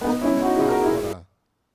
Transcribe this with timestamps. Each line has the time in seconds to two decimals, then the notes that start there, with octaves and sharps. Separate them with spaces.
0.01 B3 D#4
0.21 C#4 E4
0.42 D#4 F#4
0.55 E4 G#4
0.69 F#4 A#4
0.82 E4 G#4